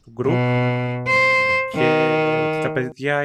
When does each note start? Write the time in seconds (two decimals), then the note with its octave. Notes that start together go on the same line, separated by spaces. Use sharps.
0.26 B2
1.07 C5
1.76 D#3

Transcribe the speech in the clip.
του group και ότι τα παιδιά